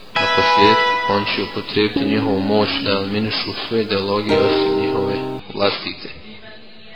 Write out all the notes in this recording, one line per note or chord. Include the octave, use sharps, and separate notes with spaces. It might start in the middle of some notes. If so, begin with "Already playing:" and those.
B4 E5 G#5 B5
C#4
C3 D#4 A#4